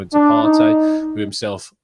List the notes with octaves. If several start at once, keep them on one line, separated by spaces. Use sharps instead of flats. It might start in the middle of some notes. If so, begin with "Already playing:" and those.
D4
D#4